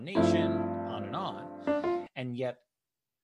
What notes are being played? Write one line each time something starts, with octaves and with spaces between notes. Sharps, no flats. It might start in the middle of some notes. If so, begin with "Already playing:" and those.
G2 F3 A3 C4 E4
D4
F4